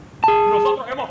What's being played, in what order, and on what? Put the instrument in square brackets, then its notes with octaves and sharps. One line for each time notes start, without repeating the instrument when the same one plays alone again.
[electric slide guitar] G#4 A5